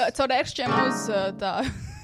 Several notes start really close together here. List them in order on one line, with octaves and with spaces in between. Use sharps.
C#3 G3 A3 F#3 D#4